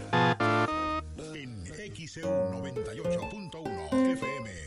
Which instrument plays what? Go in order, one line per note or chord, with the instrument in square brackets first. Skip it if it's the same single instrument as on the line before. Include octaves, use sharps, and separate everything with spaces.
[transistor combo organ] B2 F3 G#4 A5
A2 D4 F4
D#4
[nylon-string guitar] F#2
A4
F3
A5
G4
C4
C5